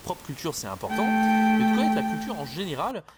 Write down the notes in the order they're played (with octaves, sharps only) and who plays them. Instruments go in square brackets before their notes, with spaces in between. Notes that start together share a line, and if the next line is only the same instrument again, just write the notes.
[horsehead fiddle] A3 G5